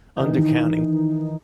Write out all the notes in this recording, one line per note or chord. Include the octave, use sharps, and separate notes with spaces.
D#3 E3 D#4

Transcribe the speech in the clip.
undercounting.